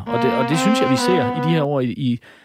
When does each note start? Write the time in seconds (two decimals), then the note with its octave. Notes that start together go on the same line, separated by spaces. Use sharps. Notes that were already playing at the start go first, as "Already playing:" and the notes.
0.08 A#3
0.55 C4
1.01 B3